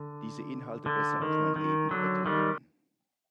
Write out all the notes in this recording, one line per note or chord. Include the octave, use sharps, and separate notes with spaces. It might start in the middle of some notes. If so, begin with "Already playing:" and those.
Already playing: D3
D3
D#3
D#3
D3 F#3
D#3 G3